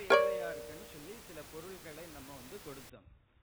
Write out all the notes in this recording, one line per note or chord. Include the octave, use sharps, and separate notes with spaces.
A#4 C#5 D5